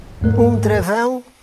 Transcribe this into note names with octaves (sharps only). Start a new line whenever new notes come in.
E2 G#2 A3 A#4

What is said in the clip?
um travão